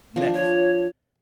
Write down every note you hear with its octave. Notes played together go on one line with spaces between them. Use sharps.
F3 D4
C#5